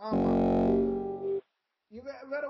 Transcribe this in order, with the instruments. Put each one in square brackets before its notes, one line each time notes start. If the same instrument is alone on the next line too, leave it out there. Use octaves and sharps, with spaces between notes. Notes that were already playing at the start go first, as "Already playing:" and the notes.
[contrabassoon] F#1
[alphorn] G4